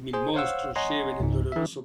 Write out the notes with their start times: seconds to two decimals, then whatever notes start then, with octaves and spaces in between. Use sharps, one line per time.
0.13 G#4 C5 G#5
0.34 C5 C#5 F5 F#5 E6
0.76 C#5 D#5 F#5 G#5 A#5 C6
1.20 C#2 G#2
1.52 E3 E5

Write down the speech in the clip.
mil monstruos lleven el doloroso